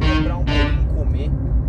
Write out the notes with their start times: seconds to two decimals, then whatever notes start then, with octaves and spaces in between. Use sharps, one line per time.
0.02 D#3
0.47 D3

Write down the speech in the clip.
comprar um bolinho e comer.